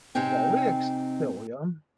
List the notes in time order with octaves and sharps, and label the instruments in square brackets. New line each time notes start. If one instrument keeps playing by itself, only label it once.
[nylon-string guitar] C3 C4 D#4 G5 G#5